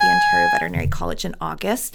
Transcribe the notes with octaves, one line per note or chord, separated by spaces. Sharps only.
G#5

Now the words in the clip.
the Ontario Veterinary College in August.